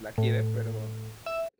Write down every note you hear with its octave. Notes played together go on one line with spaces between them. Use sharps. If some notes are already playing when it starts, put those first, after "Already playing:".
A2
E5